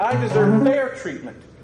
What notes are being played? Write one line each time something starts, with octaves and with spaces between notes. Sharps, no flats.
B2
C#3 F#3
G3
A3
C#4